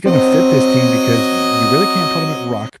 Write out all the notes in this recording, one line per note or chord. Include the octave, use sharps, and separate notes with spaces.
F#3 C4 D#5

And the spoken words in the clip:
going to fit this team because you really can't put him at ruck